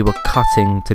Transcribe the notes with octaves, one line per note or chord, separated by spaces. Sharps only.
G4
E5
G#5
A5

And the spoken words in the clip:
were cutting to